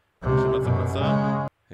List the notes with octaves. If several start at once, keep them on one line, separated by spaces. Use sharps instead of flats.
C#2 C3
F#2 B2
C#3 G#3